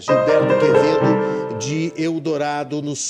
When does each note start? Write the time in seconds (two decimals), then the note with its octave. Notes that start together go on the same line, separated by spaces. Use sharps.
0.08 C2 C5 D#5
0.28 A#4 D5
0.39 C3 D#3 G3
0.50 C5
0.62 A#4
0.69 C2
0.74 A4 C5
1.00 C3 D#3 G3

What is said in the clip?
Gilberto Quevedo, de Eldorado, no,